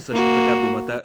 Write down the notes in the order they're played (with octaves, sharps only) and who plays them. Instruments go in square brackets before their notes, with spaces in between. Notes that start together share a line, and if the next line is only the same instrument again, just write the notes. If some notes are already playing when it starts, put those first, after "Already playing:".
[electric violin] A#3 F#4